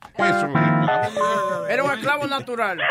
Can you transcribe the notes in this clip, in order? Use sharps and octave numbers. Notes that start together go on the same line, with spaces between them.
G3 F4 F5
D#3 F3 A#3 C4 E4 F4
G#4 D#5 F#5 A5
D5 C6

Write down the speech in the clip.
eso es un esclavo. Era un esclavo natural.